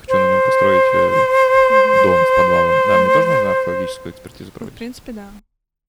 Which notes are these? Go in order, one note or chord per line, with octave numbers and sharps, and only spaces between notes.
C5